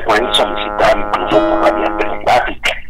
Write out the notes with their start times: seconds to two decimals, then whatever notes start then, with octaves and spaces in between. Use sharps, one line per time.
0.11 G#2
1.31 E4 D#5